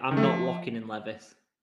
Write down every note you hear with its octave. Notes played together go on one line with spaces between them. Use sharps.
D#3
A3
F3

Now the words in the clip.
I'm not locking in Levis.